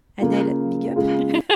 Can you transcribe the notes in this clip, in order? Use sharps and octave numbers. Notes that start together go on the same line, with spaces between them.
C#3 A#3 F4
C#3 G#3 F4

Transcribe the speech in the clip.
Adèle, big up.